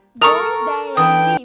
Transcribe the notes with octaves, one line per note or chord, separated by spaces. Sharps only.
A4 A#4 F#5 C#6 D#6 F7
E3 D4 E4 G5 D#6